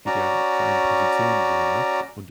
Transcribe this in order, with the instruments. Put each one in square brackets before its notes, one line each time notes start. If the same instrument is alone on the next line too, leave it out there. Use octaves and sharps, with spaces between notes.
[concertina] C#4 F#4 D5 A#5